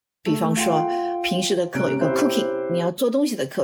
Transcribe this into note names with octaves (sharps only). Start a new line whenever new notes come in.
A3
F4 F#5 G5 C6
C3 C#4 A#5 F#6 D7
E4 G4 C5 C#5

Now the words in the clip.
比方说，平时的课有个 cooking，你要做东西的课。